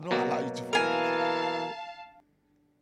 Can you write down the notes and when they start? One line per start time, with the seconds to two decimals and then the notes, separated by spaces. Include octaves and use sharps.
0.11 B2 F#3 A#3
0.73 E3 A#4 F5 G#5 A5